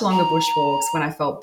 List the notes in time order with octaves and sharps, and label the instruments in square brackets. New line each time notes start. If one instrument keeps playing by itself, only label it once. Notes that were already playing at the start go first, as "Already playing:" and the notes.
[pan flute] A#5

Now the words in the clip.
longer bushwalks when I felt